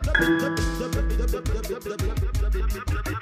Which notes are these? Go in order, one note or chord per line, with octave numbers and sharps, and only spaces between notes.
E3 G#6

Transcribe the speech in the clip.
dub it, dub it, dub it, dub it, dub it, dub